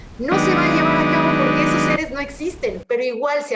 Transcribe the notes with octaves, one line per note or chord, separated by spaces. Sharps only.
D#3 F#3 G#3 B3 D4 D#4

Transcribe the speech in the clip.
No se va a llevar a cabo porque esos seres no existen, pero igual si